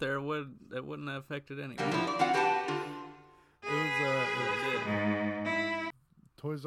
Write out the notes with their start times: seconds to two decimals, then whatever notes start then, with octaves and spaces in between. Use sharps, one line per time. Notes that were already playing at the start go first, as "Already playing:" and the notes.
1.78 B2 D3 G3 A#3
1.92 F3 E4
2.07 D5
2.19 C4 F4 F#4 F#5
2.34 F#4 G4 B4 C5 F#5 A5
2.68 D3 F4
3.64 G#4 B4
4.85 G#2
5.45 E4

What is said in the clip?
there, it would it wouldn't have affected anyone. Yeah. It was uh, it But I did. funny. Toys